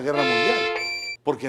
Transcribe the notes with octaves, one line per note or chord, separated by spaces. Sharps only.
F4 A4
D7